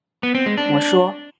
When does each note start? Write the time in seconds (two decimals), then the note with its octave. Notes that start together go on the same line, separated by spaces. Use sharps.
0.23 B3
0.35 C4
0.46 G#3
0.58 D4